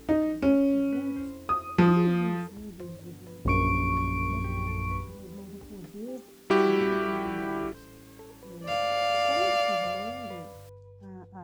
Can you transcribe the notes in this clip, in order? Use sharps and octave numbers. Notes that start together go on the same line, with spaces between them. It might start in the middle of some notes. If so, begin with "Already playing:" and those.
D#4
C#4
D#6
F3
A#1 F#2 C#6 D7
G3 E4 F#4 G4
D5 F5